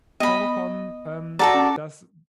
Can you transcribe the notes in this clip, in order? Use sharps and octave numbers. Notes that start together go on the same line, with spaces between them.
B3 D#5 B5
F#4 A4 D5 F#5 A#5
C#4